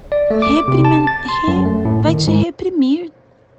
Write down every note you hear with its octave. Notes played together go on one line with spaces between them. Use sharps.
D5
A3
D6
C3
A5
A6
C6
F#2
A3
A2
D#3
G#2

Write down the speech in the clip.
re, vai te reprimir,